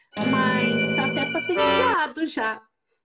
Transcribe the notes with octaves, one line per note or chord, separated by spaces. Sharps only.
A1 A#2 G#3 F#6 D7
F#2 G3 A4